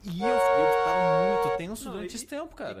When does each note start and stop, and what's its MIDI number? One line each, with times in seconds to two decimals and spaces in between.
0.22 1.55 70
0.22 1.55 73
0.22 1.55 78